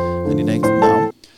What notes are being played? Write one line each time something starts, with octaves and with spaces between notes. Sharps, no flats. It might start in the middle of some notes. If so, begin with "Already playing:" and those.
Already playing: F2 C5 C6
D3 F3 A3
A2 C5 C6
A4 A5